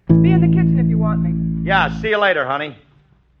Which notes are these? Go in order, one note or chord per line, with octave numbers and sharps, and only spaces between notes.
A1 E3